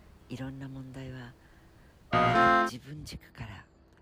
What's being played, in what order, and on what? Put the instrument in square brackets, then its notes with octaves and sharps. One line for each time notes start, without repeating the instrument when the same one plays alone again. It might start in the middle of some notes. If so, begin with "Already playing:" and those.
[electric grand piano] A#1 B2 [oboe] D#5 [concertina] F5
[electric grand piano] A3 F4 [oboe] C4